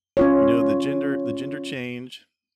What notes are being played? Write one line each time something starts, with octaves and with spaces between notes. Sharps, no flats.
C#4 F4 C#5